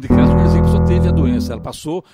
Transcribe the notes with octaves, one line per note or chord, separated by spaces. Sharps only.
E1 B2